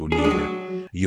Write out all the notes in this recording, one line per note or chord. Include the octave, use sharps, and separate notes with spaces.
G#4
D4
G#3
F#3